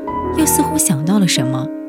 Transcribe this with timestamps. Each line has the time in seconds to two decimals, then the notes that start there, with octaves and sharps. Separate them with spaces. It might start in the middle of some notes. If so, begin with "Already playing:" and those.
0.07 E1 B5
0.24 B2
0.40 E2 A5